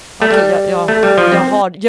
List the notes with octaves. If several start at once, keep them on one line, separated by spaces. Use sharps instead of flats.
A3
G3
A3
G3
F3
C4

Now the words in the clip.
okej, okay, jag, jag, jag har